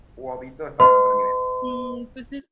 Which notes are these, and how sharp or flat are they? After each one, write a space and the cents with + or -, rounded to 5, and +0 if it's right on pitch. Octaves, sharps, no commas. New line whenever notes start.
B4 +45 D#5 +0 C6 -40